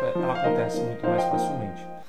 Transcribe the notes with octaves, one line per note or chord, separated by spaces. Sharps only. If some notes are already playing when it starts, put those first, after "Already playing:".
Already playing: C5
F3 D#4
F5
F3 A#3 D#4 A#4 D#5
F3 A#3 D#4
F3 A#3 D#4 C5 F5
D#5 G5
F3 A#3 D#4